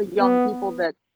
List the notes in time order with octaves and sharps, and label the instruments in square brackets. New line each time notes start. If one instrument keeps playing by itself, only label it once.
[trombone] B3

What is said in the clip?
of young people that